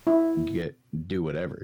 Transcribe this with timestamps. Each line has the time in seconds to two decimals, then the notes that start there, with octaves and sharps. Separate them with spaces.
0.07 E4